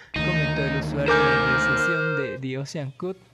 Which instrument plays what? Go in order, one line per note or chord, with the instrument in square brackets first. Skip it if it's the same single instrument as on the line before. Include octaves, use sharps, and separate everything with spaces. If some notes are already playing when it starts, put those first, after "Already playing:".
[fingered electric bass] D2 D#3 [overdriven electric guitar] D#4
[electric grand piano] A#4 D6 G6 [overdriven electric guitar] C5 G#5 [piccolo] F6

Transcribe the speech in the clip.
Comentó el usuario la realización de The Ocean Cut